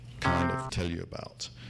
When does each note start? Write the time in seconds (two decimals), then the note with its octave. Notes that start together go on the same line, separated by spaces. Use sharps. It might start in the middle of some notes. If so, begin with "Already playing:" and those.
0.24 C3 C#4
0.42 C4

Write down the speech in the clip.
kind of tell you about